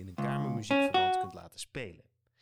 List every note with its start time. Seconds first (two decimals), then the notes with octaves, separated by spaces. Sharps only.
0.18 C#2
0.71 C#4
0.94 F#4